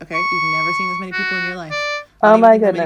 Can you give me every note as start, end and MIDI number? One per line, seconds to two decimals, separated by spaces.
0.14 1.01 85
1.12 1.50 66
1.71 1.99 74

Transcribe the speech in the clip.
Okay, you've never seen as many people in your life. Oh my goodness.